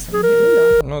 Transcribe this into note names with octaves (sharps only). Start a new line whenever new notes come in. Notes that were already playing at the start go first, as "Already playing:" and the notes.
G#4
A#4